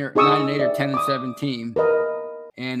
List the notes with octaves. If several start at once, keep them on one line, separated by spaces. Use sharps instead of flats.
D#4 G#4 D#5 C#6 D#6 E6
D5 E5
D6 D#6
A#4 B4 D#5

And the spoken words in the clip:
or nine and eight or ten and seven team and